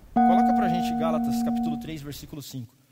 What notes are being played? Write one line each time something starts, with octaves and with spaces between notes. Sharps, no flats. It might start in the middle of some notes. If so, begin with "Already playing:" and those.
A#3 F#5